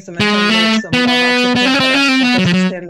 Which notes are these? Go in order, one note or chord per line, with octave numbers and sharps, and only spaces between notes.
G#3
A3
B3
B3
B3
C4
C#4
C4
C#4
C4
B3
F#3
F3
F#3